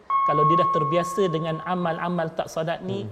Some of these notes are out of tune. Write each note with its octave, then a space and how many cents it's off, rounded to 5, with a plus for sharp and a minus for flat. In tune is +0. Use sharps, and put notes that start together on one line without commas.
C#6 -25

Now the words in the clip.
kalau dia dah terbiasa dengan amal-amal tak salat ni hmm.